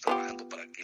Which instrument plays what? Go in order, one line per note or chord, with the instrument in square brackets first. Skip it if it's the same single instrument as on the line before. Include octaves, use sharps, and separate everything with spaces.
[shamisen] B3 F4 G4